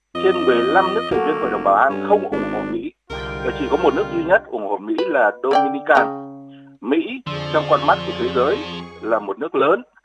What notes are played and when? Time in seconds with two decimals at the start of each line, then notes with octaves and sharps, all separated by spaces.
0.15 F2 D#5
1.11 A#3 F#4 A4
1.42 F1
1.90 G2 C#4
2.32 G#1 D4
3.10 C2 D3 G3 G#3 F4 A#4 G5
4.98 B4
5.51 D3 D5 G5
5.95 C#3 G5 A#5
7.27 F2 D3 F3 G#4 D5 C6 C#6 E6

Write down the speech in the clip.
trên 15 nước thành viên Hội đồng Bảo an không ủng hộ Mỹ. Và chỉ có một nước duy nhất ủng hộ Mỹ là Dominican. Mỹ trong con mắt của thế giới là một nước lớn